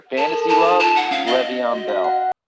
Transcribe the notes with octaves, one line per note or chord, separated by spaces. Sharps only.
A#4 A5
A4
A5
D#4
F4 A5
F#5
C#4 F5
D#5
F#4
F5
F#5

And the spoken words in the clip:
fantasy love, Le'Veon Bell.